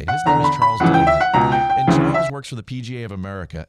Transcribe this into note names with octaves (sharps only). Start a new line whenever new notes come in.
F#5
E2 D3 A#5
B5
B5
C#2 C#3 E3 F#5
G5
E5
F#5
C#2 B2 A#5
G5
G5
D2 C#3 E3
E5